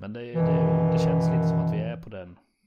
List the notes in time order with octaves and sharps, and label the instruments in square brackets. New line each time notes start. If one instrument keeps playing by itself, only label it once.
[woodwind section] F#2 B2 D#3 E3